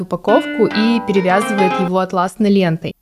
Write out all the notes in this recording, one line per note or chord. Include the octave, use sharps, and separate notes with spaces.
D4
G2
A#4
A#3
C4
G#4
C4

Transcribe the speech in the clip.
упаковку и перевязывает его атласной лентой.